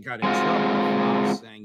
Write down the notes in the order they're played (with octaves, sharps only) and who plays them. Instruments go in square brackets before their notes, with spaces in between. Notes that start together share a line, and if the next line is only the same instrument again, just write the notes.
[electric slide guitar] G#3 C4 F4 F#4